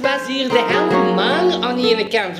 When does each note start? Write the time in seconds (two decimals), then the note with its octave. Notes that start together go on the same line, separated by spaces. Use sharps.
0.04 C5
0.50 C4 D#4 A#4
0.69 F#3 G#4
0.90 F#3 A#3 C#4 F#4
1.31 C#4
1.83 A4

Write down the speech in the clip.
was hier de hel, maar aan de ene kant